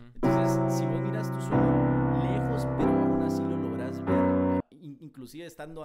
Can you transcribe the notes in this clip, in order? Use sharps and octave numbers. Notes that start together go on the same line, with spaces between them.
C3 F#3 C4 E4
C2 C3 E3 B3 D4
G2 E3 G3 C4 E4
F#2 F#3 B3